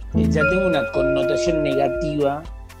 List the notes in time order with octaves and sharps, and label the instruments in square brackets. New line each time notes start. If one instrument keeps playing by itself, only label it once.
[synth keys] E2 E3 A3
[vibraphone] C#5 [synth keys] F6 D#7
[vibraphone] F4 D#5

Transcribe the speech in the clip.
ya tengo una connotación negativa